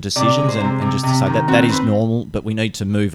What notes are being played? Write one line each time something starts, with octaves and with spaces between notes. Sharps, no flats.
C3 D5
G#3
C5
C3
C3
C3
D#3
C4 F#4
C4 B4